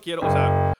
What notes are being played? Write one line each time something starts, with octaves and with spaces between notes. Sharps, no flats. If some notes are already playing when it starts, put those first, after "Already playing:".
F#1